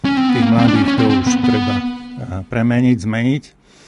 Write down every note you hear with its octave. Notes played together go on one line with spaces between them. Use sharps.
C#4
C4
B3
A#3
C4
D4
C#4
C#4
C4
C4
B3
B3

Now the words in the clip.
tých mladých to už treba eh, premeniť, zmeniť